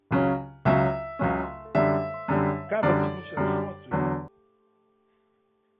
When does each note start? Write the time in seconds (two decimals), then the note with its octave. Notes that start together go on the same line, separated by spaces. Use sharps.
0.11 C#2 C#3 F#3 C#4
0.65 C#2 C#3 F#3 C#4 E5
1.19 C#2 C#3 F#3 C#4
1.75 F#2 D3 G3 E5
2.28 F#2 D3 G3
2.82 F#2 D3 G3 D5
3.37 F#2 D3 G3
3.91 E2 D3 F#3